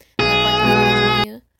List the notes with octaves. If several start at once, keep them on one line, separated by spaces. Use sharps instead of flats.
B1 G#4
B2 G#3 B3 F#4